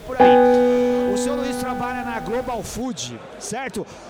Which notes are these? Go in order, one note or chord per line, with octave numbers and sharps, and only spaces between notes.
B3 G5 G#5